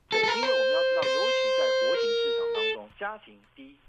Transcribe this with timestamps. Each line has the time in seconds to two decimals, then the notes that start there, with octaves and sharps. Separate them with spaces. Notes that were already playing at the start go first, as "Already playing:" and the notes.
0.12 A4
0.24 A4
0.28 A#4
0.43 C5
1.03 C5
1.94 A#4
2.55 A4